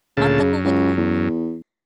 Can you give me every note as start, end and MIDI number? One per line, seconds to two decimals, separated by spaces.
0.17 0.39 38
0.17 0.39 46
0.17 0.53 49
0.17 0.39 81
0.40 1.29 42
0.65 0.92 37
0.97 1.60 40